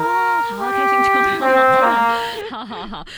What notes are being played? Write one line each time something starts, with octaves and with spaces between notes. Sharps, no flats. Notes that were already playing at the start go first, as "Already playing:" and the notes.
Already playing: A#4
G4
C4
A#3